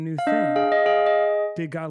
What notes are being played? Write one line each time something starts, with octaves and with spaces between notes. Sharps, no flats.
F5
D4 D#5
G#4 F5
D#5
G#4 F5
D#5